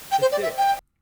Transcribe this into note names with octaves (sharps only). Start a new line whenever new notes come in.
G5
C5
D5
E5
G5